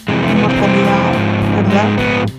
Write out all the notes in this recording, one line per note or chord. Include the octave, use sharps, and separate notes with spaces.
F2 C3 E3 G#3
A3
B3
C4
C4
G#2 F3
G#3
B3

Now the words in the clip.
inmortalidad, ¿verdad?